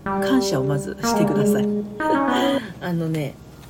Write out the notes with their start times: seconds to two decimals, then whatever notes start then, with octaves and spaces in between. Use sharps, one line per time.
0.06 G3
1.03 A#3
1.14 G#3
1.25 G3
1.36 G#3
2.00 D#4
2.15 C#4
2.28 B3
2.42 C#4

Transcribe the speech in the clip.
感謝をまずしてください。あのね